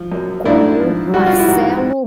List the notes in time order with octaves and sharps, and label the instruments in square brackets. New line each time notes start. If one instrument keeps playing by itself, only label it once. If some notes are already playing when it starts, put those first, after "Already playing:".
Already playing: [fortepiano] F3
F#2
G#2 D4 E4
F3
G3 F#4
F4
E4 F#4
G#2